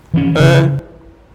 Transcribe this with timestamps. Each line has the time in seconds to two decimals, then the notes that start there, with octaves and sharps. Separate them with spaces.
0.14 E3 A3 C#4
0.40 C#3